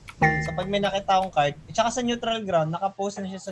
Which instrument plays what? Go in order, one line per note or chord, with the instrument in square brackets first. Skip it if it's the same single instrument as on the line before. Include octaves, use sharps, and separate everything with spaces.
[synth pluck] D2 D#3 G5 A6 A#6 C7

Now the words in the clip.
Mm. So pag may nakita akong card, at saka sa neutral ground, nakapost na siya sa